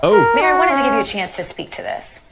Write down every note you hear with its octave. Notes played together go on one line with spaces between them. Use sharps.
A#4
F#4
C#4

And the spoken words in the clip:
Oh. Mayor, I wanted to give you a chance to speak to this.